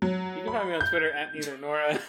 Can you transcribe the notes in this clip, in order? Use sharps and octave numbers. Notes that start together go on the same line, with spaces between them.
F#3
B5
G6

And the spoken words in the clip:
You can find me on Twitter at neither Nora.